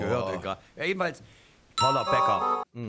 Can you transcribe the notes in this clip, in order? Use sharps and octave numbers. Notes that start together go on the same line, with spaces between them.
A#5 E6
G3 C#5 D#6
B3 G#4 A4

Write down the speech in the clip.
gehört. Egal. Ja, jedenfalls, toller Bäcker.